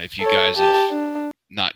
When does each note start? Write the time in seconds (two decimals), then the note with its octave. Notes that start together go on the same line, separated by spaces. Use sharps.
0.21 A4 C#5
0.57 G4 A5
0.90 D4